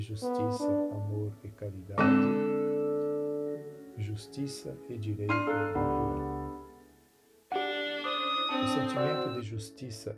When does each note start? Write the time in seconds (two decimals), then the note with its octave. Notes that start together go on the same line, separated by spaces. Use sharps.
0.22 B3
0.60 D4
1.98 D3 G#3 C4 A4
5.29 D4 C6 F6 C7 D#7
5.47 A4 F5 A#5 F#6
5.75 C#2 B3 D4 G4 F#5 B5
7.52 D4 G4 F#5
8.04 C5 D6 D#6
8.49 C4 D4 A5
8.97 F#4 C5 D5 F#5 E6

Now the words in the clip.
Justiça, Amor e Caridade, Justiça e Direito Natural. O sentimento de justiça